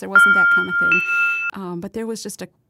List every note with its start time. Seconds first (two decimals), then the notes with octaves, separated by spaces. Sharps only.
0.15 F6
0.92 E7